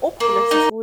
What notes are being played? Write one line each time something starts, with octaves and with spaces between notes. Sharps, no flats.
A#3
D#4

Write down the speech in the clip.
opgelucht en voel